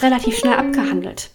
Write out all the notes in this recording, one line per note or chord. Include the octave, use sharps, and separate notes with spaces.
A4
A#4
C#5
C5
C#4